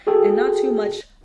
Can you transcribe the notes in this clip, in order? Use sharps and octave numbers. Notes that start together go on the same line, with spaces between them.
F#4 G#4 A4 G5